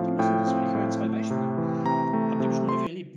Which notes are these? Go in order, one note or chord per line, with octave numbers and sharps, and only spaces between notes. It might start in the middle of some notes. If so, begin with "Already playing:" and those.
Already playing: A2 F3 C4 F5
A2 G5
C4
A2
A3
C3
E3
C3 A#5
A3
C3
A3 C6